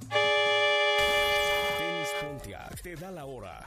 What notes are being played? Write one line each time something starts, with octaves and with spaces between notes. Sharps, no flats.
G#4 D5